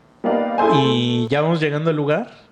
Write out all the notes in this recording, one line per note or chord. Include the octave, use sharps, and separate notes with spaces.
G3 A#3 B3 D#4 D5 F5
E4 G#4 A4 C5 G#5
A3